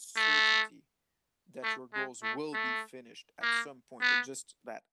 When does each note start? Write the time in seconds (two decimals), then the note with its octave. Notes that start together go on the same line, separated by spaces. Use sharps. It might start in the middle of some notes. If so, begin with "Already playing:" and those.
0.17 A3
1.64 A3
1.94 G#3
2.23 A3
2.54 A3
3.42 A#3
4.01 B3